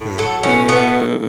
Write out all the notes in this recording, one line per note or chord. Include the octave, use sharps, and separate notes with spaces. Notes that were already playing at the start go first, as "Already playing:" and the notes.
Already playing: A2
F#3 A4
A2 C#4
A3 B3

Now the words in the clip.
Mmh.